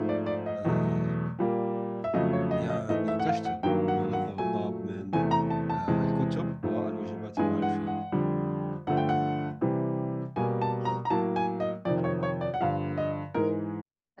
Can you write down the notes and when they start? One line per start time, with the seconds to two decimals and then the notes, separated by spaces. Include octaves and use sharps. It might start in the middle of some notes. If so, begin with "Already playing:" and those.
Already playing: G#2 F3 A3
0.09 D5
0.26 D5
0.46 D#5
0.65 E2 B2 F#3 A3
1.39 A#2 G3 A#3
2.04 E5
2.13 F2 C#3 F#3 A3 D#5
2.33 C#5
2.51 D#5
2.70 D#5
2.88 G#2 E3 A3 D#5
3.08 E5
3.20 F#5
3.27 F5
3.45 F#5
3.63 G2 D#3 F#3 A#3 G5
3.88 F#5
4.13 F#5
4.38 A#2 F#3 A3 G#5
5.13 E2 C3 E3 A3 G#5
5.31 A#5
5.50 A5
5.69 A5
5.88 E2 C3 E3 G#3
6.63 G#2 F3 A3
7.37 G2 E3 G#3 G#5
7.62 F#5
7.87 F#5
8.12 F2 D3 G3
8.87 G2 D3 F3 A3 F#5
8.97 G5
9.09 F#5
9.61 C3 E3 G3
10.36 B2 G3 A#3 G#5
10.61 A5
10.85 A#5
11.05 A#5
11.10 A2 F#3 A#3 A5
11.36 G#5
11.60 D#5
11.85 F2 C3 D#3 D5
12.04 C#5
12.23 C#5
12.41 D5
12.54 F#5
12.60 G2 D3 F3 F5
12.97 D#5
13.34 G#2 E3 G#3 A#4